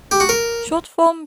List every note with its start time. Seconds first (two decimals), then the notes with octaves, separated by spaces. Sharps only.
0.11 G4
0.20 F#4
0.29 A#4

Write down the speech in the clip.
숏폼